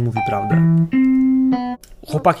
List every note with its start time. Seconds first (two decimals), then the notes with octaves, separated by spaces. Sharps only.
0.17 G5
0.51 E3
0.93 C4
1.53 B3